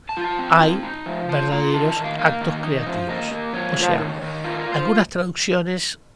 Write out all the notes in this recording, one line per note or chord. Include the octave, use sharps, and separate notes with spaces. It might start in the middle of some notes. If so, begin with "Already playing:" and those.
A5
F4
A5
C4
C4
D#4
F3
F4 A5
F4 A#5
D#3 A5
A5
D#3
F5
A#3 F5
D#3
D#4
F3
A#3 D#5
A#3
F3 C#5
A3
D#3
D#3
F4 A#4
A#4
F4
C5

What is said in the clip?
hay verdaderos actos creativos. O sea, algunas traducciones